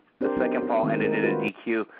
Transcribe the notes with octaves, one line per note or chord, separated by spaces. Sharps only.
C4 D4 G4 A#4 C5 D5
F#3 B3 D#4 G4
G4
D#3 G#3 A3 C4 E4
G#3 A3 A#4
F4 F#4 B4 C5